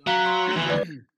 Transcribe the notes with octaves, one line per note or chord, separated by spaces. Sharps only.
F#3 F5 A#5 B6
C6
D2 E3
B4 D5